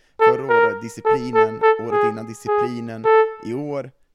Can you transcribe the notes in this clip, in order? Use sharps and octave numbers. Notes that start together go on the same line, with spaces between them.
A4
A#4
A4
A4
A4
G#4
G#4
A4